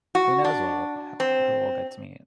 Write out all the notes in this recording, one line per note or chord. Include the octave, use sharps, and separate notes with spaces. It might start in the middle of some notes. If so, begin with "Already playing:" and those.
F#4
D4
C4